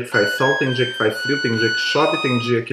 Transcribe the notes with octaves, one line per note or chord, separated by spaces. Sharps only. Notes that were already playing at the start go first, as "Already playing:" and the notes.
F#6
G#6
G6
F#6
F#6
D#6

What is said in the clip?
que faz sol, tem dia que faz frio, tem dia que chove, tem dia que